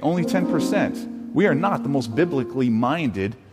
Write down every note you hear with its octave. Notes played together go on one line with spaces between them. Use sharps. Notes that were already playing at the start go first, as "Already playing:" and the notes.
A#3
C4
C#4
D#4
C4
F#3
A#3
A#3
F4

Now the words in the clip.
Only 10%. We are not the most biblically minded